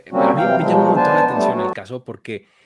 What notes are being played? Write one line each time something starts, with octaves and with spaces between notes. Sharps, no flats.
F#3 G3 A#3 C4 C#4 F#4
C3 E3 F5 G5
B2 F3 F#3 G#3
B3 D4 C5 G#5 A5
G3 A3 B3
F#3 F#4